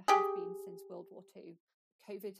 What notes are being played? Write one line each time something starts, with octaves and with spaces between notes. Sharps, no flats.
G4 G#4